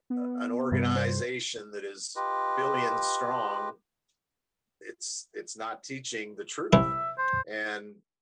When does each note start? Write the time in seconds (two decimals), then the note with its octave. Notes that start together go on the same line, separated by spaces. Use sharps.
0.10 B3
0.72 G2 C3 G3
0.96 C5
2.16 F4 G4 B4 D#5
6.73 C2 E4 E5
7.18 C5